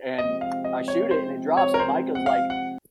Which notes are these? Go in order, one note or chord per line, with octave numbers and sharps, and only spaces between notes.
C3 F3 G#3 C4 D#5
F5
D#5
C#5
C5
C#5
A#4
C5
F#5
F5
F#5